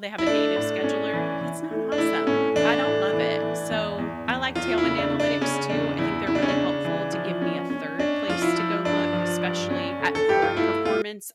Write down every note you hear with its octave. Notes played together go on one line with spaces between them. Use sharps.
E4
A3 D4
A2
C#4
E3
E3
A3
D4
A3 E4
A2 C#4
E3 D4
A2
E3
E3
E2
E2
E2
E2 F4
E4
C#3
D4
C#3
D4
C#3 C#4
E2 D4
E2 E4
C#3 E4
D4
C#4
D4
C#3
E3
F3
C#4
C#4
C#4 D4
F3 F4
E4
F3
G2 D4
F3
G2
C#4
D3
A4
G2 G4
F4
A3 E4
A3 F4